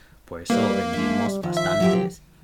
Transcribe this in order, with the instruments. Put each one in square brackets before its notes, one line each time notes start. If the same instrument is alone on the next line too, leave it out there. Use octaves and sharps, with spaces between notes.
[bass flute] G3 [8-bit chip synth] A#3 [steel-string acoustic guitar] E4 B4 D#5
[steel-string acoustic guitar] G#3 E5 [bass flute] D4
[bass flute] G3
[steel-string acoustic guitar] D#3 [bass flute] F3
[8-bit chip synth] E5
[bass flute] F3 [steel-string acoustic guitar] F#3 G4 G5